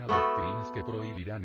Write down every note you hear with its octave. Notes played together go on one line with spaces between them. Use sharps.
A3 B3 F#4 A4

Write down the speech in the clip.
a doctrinas que prohibirán